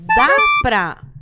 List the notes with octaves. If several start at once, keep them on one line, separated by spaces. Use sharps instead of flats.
A5
D6
C#5
D6